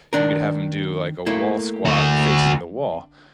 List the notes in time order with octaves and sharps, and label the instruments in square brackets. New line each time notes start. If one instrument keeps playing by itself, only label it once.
[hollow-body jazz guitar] D#3 D4 A#4
A3 A#3 E4
[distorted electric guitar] D2 F#4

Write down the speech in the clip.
You could have them do like a wall squat facing the wall